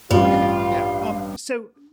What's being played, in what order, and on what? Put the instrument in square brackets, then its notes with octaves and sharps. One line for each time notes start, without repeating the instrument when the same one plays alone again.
[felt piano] A1 G2 [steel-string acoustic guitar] G3 [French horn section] F4 [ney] F5